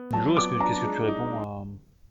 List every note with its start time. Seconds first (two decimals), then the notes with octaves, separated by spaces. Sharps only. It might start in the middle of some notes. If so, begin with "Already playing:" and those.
Already playing: B3
0.13 F#3 A5
0.37 B3 D6
0.60 D4 A#5
0.83 G#3
1.08 D#4